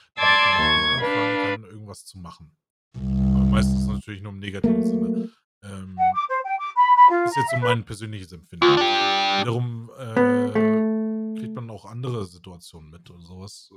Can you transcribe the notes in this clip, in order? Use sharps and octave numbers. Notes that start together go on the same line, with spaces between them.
D5 A5 C6 D6 E6 G#6
D#2 C#6 G#6
D4 B4 F5
C2
F#3 A3 A#3
F#5
D6
C5
G5
D6
B5
B5
F4
A#5
E5
B4
D2 F4
D4 G4
B3
A3